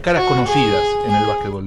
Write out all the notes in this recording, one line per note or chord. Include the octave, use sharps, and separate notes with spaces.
F#4
G#4
G#4